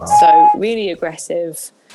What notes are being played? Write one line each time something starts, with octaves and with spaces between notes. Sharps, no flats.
G#5